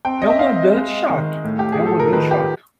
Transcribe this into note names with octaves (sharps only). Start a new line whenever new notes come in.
C4 G5
D#5
E5
C4 F5
G#3
D#3
A2
G4
G#4
F3
A4
A#4
D#3 B4
G4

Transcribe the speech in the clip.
É um mandante chato. É um mandante chato.